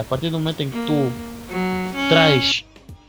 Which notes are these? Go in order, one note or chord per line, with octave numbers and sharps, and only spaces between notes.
A#3
F#3
C#4